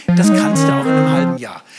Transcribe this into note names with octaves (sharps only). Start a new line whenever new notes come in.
F3
G#3 D#4
F#3
G#3
D#3 C#4
C#3
D#3 C4
F3